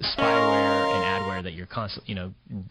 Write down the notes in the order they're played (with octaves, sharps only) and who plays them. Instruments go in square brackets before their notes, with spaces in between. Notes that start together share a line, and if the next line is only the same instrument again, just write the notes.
[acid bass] C#4 [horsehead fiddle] A#4 [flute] D#5 [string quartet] F5 A#5 C6